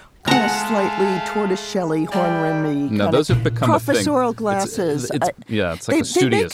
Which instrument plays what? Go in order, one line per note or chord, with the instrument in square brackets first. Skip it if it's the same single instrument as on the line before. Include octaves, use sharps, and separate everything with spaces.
[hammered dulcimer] G#3 [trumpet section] A3 G#4 F5 [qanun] F#5 A#5 [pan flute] A5
[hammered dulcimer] G3 [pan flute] D5 [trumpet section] E5 G5
[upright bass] A#2 E4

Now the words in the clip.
kind of slightly tortoiseshell horn rimmy. No, those have become professorial glasses. It's, it's, yeah, it's like they, a studious.